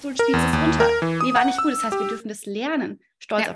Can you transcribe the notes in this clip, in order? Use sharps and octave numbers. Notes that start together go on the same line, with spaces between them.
A#4
E2
D#2
A#4
E3
D#6
F#5
E6
G4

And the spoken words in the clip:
du und spielst es runter. Nee, war nicht gut. Das heißt, wir dürfen das lernen, stolz ja.